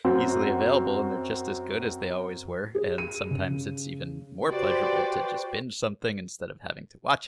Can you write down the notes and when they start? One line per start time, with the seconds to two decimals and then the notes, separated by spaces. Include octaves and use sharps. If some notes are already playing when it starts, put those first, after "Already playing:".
0.05 F#2 C4 F#4
2.75 G#4
2.98 D#7
3.31 C#3
4.48 F#4 G4 B4 C5 D5 G5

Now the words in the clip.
easily available and they're just as good as they always were. And sometimes it's even more pleasurable to just binge something instead of having to watch